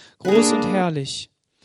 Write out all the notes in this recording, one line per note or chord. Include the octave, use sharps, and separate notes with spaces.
A#3 D4 G#4 B4